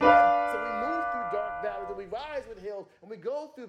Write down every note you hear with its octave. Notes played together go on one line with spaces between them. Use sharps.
D4 B4 F5